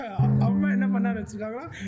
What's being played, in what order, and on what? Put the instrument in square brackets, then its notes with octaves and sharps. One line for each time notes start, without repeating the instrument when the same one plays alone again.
[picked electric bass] C3 G#3
G3